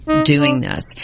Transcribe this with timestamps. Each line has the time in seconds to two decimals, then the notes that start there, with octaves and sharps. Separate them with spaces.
0.08 D#4
0.38 D4